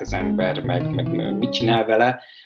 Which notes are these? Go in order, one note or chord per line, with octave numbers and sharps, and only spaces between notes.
G#1
G#3
D3
B2
D#3
B2
E3
G3
C#4
B2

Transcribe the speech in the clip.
az ember, meg, meg mit csinál vele.